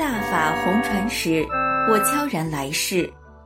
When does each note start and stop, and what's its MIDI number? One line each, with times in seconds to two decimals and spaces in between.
0.12 1.20 43
0.12 1.20 58
0.12 1.20 59
0.12 1.20 67
0.12 1.20 73
0.12 1.20 82
1.50 2.21 51
1.50 2.21 60
1.50 2.21 72
1.50 2.21 74
1.50 2.21 88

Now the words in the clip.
大法红传时，我悄然来世，